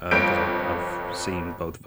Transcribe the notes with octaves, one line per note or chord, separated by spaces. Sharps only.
G1 F2 G6 D7